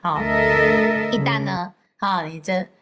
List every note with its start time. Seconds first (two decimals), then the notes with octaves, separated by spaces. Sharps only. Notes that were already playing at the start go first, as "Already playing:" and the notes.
0.16 D2 A4 A#4 D#5 E5
1.17 C#3